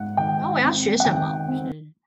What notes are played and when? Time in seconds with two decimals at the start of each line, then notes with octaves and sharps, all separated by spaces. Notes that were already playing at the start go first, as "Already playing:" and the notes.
Already playing: G#2 G#3 F#5
0.17 D#3 G5
0.62 C4
1.00 F#5
1.05 D#3 G5
1.48 C4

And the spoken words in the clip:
然后我要学什么？是。